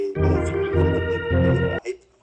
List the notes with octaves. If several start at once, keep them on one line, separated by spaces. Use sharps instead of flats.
F2 D#3 G4
F4
G4
F2 D#3 A#4
F2 C3 F3